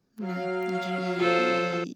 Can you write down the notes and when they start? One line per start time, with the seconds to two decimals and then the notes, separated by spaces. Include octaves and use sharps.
0.22 F#3 F5
1.18 F4 A4 C5